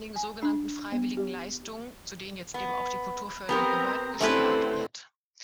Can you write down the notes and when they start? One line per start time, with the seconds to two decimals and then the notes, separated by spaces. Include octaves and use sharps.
0.16 G#5
0.43 D4
0.92 B3
1.17 G4
2.54 B3
3.49 B3 C4 G4 A#4 A#5
4.21 D3 A3 C4 C#4 E4 G4 B4 C5